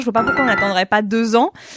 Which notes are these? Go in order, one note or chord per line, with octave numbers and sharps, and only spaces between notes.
C2 C3 F3 E6
F6
B6
A6
B6